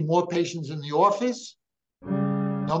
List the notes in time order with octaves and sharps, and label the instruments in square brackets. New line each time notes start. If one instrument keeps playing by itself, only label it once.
[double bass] C#3 G3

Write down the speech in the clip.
more patients in the office, no